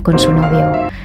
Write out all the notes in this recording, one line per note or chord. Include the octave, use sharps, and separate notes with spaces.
C3 D#3 F#3 A#3 C5
F5
E5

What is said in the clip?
con su novio.